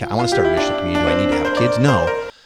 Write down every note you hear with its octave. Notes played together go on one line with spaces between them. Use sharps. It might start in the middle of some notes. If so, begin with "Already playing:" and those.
Already playing: F4
F4
G4
E4
D4
D4
C4
A#4
C5
D5
C5
A#4